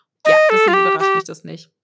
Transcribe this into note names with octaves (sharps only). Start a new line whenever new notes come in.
D#5
A4
F4
G4
G4